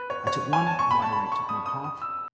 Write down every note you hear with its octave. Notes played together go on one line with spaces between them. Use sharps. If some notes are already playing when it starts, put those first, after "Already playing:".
Already playing: B4
C#5
C#5
G#5
A5
C#6
B5
A5
B5
C#6
D#6
D#6
D#6
E6